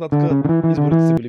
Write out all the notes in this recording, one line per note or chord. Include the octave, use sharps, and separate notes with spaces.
D3
C#3
D3
E3
E3
D3
E3